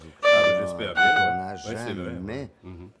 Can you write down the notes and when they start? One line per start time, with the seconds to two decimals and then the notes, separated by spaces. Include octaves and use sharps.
0.24 D5
0.96 F#5